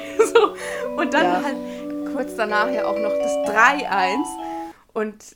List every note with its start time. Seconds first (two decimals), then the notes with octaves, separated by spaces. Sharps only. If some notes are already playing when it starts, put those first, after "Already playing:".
Already playing: D4 C#5 E5
0.13 F#4
0.36 F#3
0.60 F#3 B4 D5
0.84 B3
1.07 D4
1.31 B3
1.54 F#3
1.78 D4
2.02 F#3
2.25 F#4
2.49 F#3 B4 D5
2.73 E4 B4 D5
2.96 C#4 B4 D5
3.20 C#4 D5 F#5
3.44 F#3 E5 G#5
3.67 F#3 F#5 A5
3.91 C#4 G#5 B5
4.15 E4 F#5 A5
4.38 E4 E5 G#5